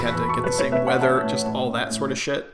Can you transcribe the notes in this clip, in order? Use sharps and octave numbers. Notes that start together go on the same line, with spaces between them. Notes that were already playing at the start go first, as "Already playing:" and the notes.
Already playing: E2 B2 B5 C#6 E6 F#6
E2
A5 C#6
B2
B4
A3 C#5
B4 E5
C#4
C#5 F#5
C#4 E5 A5
A2
A2
C#4
A2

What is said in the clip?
had to get the same weather, just all that sort of shit.